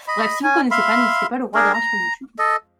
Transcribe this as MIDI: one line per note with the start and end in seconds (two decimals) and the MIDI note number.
0.08 0.39 75
0.08 0.39 83
0.43 0.61 61
0.43 0.61 80
0.71 1.27 76
0.71 1.27 77
0.71 1.27 83
0.71 1.27 84
1.55 1.72 62
1.55 1.72 68
1.55 1.72 70
1.74 2.13 82
2.39 2.56 69
2.39 2.56 75